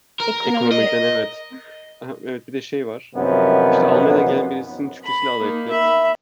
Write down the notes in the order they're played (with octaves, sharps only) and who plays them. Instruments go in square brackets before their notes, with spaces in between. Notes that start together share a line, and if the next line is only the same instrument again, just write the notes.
[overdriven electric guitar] A#4
D#5
[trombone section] F#2 C3 D#3 F3 B3
[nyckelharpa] B5
A#3 D#4
E5 B5